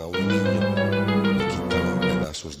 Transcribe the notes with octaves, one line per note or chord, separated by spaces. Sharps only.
G#1 G#2 E3 G3 A#4
B4
C5
C5
C#5
B4
G#4
A#4
F1 F2 C#3 F#3 B3 A4
A#4
A#4